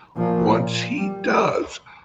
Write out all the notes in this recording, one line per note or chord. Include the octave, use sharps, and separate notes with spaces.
A#2 F3
G3